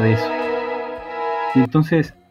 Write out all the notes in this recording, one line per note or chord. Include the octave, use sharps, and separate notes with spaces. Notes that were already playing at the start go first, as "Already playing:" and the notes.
Already playing: B3 D#4 A#4 E5 G#5
E4 A#4 E5 G#5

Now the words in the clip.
de eso. Y entonces,